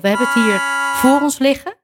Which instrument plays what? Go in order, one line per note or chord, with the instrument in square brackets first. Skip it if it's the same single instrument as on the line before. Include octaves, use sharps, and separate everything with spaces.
[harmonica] C#4 B5 F6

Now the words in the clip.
We hebben het hier voor ons liggen.